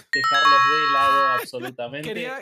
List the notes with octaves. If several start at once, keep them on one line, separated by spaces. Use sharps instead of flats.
A#6
E6
G#6
C#6